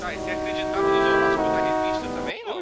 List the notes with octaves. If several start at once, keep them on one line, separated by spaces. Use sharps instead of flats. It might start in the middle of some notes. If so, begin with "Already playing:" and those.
Already playing: A2 G3
D#4 F#4
C3 D#3 A3 E4 G4
D#4 F#4
A2 E3 G3 B3 D#4